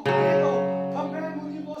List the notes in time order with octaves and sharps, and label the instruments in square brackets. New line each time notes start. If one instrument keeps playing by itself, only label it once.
[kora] C#3 F#3